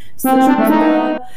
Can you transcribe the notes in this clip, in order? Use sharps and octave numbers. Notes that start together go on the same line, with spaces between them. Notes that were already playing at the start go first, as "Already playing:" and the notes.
C4
C4
D4
A3
D#4